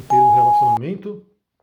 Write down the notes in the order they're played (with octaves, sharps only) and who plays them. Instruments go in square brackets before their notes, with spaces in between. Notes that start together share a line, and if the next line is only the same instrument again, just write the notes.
[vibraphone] G#5